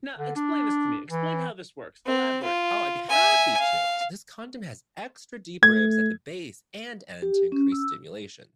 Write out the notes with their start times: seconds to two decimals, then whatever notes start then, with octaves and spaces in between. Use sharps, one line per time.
0.18 D3
0.36 D4
1.09 E3
2.06 C4
2.43 F4
3.10 E5 G#5
3.59 F5
5.63 A3 G#6
7.22 G4
7.52 C#4
7.72 E6